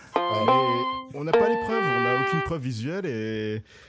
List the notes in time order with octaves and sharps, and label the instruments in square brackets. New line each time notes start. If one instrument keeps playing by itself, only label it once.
[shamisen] F3 [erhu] C6
[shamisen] C4
[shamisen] A#3 [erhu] A5
[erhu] G4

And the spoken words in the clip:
Ouais. Mais on n'a pas les preuves, on n'a aucune preuve visuelle et